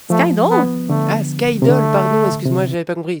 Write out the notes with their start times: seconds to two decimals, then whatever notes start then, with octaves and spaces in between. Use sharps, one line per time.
0.10 F3 A3
0.50 B3
0.63 B3
0.89 D3 A3
1.62 C3
1.68 D3 A3
2.46 C3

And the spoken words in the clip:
Skydol? Ah, Skydoll, pardon, excuse-moi, j'avais pas compris.